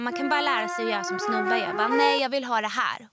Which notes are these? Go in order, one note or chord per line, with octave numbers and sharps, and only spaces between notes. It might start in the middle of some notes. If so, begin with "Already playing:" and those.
F4
F#4
G#4
F#4
F#4
F4
G#4
A#4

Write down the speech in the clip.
Man kan bara lära sig att göra som snubbar gör. Bara, Nej, jag vill ha det här.